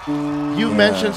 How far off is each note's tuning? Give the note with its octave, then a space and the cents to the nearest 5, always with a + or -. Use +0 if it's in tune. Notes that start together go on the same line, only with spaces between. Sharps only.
D3 -5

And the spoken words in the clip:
You Yeah. mentioned